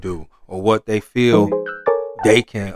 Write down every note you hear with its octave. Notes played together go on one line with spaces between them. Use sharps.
F3 G#3 D#4 B4
G#4 C5
E6 F#6 G6
A4 A#4 C#5 G#5 D6 A6
F#5 G5 A5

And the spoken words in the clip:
do or what they feel they can